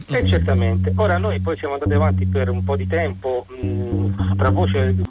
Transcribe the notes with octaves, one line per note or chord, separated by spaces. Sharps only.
F#2
E2
F#2
G2
F#2
G2
G2
F#2
G2
F#2
G2
F#2
G2
F#2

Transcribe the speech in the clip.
Eh, certamente. Ora noi poi siamo andati avanti per un po' di tempo, mh, tra voci